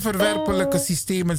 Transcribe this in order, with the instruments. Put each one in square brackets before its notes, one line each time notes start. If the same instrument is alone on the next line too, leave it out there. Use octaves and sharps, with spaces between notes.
[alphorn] D#4 [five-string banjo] D#5
[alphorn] C#4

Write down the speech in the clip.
verwerpelijke systemen